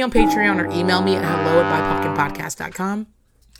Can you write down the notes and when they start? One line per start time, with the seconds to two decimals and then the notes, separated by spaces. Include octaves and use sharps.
0.16 A1 D#4 G#5
0.51 G2
1.23 G2 C#4 D#6
1.90 A#5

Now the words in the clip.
on Patreon or email me at hello at buypumpkinpodcast.com.